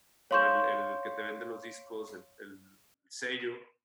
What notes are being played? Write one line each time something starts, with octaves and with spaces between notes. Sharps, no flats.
C#5 F5 C6 C#6 G6 E7